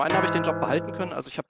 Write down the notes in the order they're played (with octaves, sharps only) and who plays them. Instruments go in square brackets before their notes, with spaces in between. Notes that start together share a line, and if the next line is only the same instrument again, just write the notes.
[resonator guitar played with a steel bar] G#2 E3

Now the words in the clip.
einen habe ich den Job behalten können, also ich habe